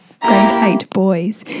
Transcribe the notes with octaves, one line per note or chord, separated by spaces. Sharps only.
A#3 E4 G4 A#5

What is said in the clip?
grade 8 boys